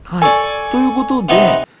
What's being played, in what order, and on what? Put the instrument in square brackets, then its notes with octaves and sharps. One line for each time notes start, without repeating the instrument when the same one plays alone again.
[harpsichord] A4 D5 [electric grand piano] G#5 C#6
[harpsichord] C3 B3 D#4